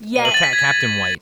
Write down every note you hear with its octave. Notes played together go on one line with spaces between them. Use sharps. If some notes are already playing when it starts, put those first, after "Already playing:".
D#7
F#7
A6
B6
G#6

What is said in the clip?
Yeah. or Ca- Captain White.